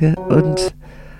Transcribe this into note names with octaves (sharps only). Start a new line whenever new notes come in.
F#3